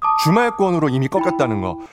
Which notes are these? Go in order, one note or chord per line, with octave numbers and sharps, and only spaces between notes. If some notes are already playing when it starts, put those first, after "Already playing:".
A5 D6 D#6
E4 G5 B5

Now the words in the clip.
주말권으로 이미 꺾였다는 거.